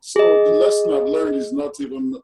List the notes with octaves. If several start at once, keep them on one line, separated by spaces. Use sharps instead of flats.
G#4 D#5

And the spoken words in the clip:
So the lesson I've learned is not even,